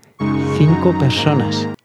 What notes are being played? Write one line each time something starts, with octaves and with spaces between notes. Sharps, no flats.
F#2 C#3 G#3 D#4 C#6
F#2 F#3 D#4 A#5
G#2 D#3 A#3 A#5